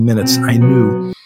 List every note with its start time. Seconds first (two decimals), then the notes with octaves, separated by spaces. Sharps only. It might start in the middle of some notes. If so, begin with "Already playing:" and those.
0.21 B2 C4
0.61 F#3 B3